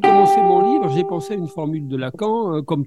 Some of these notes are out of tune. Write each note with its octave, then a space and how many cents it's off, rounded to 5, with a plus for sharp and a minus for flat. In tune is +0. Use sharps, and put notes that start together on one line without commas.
G4 +10